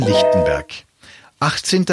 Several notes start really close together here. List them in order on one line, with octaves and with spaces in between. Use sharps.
G5 B4 D#4 D#5 E5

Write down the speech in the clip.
Lichtenberg. 18.